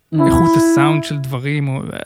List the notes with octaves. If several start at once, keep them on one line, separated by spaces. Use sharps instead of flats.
E4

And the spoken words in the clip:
איכות הסאונד של דברים, או,